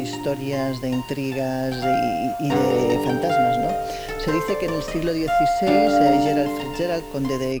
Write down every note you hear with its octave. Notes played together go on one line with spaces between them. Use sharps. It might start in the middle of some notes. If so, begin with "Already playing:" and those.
Already playing: A#2 G3 D4
A#5
C6
A#5
A5
G5
F5
G5
G2 D3 G3 A#5
A#5
A#5
G5
F5
D#5
A4
C5
D5
D5
D#5
F5
D3 G3 D4 F5
F5
A#5
A5
C6
A#5
A5
A#5
C6